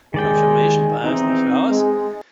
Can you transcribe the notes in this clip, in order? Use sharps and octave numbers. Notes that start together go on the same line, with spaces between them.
D#2 D#3 G#3 D5 G5
E2 E3 C4 D#4
G#3